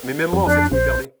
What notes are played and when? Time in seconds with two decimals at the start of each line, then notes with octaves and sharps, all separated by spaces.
0.33 F2
0.47 F2 D4 F#6
0.72 A#1 C5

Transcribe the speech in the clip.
Mais même moi, en fait, je m'y perdais.